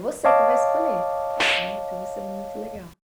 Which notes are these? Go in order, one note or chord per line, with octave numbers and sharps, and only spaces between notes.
C#5 D#5 F5 A5 D6